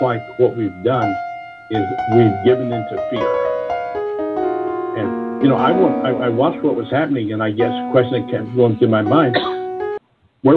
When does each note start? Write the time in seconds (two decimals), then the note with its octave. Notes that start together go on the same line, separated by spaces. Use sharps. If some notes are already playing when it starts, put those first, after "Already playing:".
Already playing: D#5 F5
0.94 F#5
1.02 F5
1.74 F#5
1.98 F#5
2.12 F5
2.48 D#5
2.72 F5
2.97 D#5
3.16 C#5
3.21 B4
3.34 C#5
3.45 D#5
3.70 F5
3.95 G#4
4.19 D#4
4.36 F#4
4.43 F4
4.67 F4
5.03 A#3
5.41 A#3
5.58 B3
5.73 D#4
5.77 C#4
7.60 B3
9.06 F#4
9.43 F#4
9.80 G#4